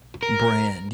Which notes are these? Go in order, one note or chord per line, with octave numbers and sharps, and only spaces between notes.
A#4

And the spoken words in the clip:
brand.